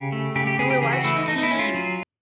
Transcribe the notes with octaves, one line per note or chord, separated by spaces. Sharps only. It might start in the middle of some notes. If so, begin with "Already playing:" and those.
Already playing: C#3 G4
A3
C#3 G4
G4
C#3 G#4
G4
E3 G#4
F#4
A3 E4
D#4
A3 D#4
D#4
E4
C#4
F4
F#3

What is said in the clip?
Então eu acho que